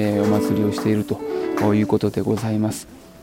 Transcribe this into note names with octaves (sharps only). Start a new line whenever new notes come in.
A3
B3
D4
A4
F#4
E4
D4